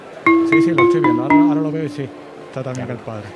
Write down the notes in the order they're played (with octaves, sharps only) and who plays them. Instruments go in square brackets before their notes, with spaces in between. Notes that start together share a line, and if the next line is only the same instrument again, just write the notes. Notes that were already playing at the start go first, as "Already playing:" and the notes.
[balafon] E4
E4
F4
D#4
D4